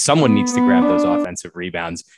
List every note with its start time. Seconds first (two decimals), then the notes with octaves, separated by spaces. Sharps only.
0.22 B3
0.51 B3
0.82 D4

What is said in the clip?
Someone needs to grab those offensive rebounds.